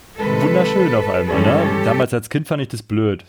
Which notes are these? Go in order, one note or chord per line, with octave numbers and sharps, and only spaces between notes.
C3 D#3 G#3 A4 B4
G2 E3 G#3 C#4 G4 A4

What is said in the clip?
wunderschön auf einmal, ne? Damals als Kind fand ich das blöd.